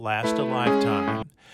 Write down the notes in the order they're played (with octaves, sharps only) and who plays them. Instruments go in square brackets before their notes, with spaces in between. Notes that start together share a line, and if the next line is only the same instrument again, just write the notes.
[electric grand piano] A3 E4 B4
G#3 C#4 G#4
A2